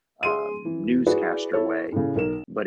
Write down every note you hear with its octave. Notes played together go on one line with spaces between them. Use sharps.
G#4 C6 D#7
E3
E4 F#4 G#4 B4 D5
E4 A4 C#5
A2 C#3
B1 A#4 E7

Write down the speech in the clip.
um, newscaster way but